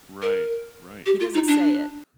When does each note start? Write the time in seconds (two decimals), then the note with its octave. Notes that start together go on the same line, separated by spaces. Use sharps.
0.22 A#4
1.06 G4
1.20 F4
1.34 D#4
1.48 D4